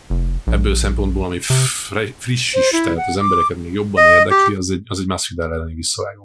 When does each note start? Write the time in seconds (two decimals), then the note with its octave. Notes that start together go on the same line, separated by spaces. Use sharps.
0.10 F1
0.47 A#1
1.50 C3
2.54 C5
2.73 E4
2.97 F#5
3.20 D6
3.97 D#5
4.31 G4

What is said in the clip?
ebből a szempontból, ami friss is, tehát az embereket még jobban érdekli, az egy, az egy Masvidal elleni visszavágó.